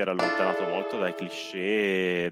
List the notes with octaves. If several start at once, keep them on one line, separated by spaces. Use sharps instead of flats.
D4 E4 F4 G#4 A4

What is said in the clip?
era allontanato molto dai cliché